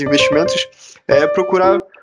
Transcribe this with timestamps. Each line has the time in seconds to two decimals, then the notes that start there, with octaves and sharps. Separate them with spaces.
0.06 D5
0.19 C5
0.32 D5
0.46 C5
1.12 D5
1.64 F4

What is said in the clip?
investimentos, é procurar